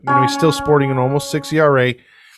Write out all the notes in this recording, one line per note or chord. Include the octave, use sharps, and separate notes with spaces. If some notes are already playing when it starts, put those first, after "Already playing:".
C#4 C#5 G#5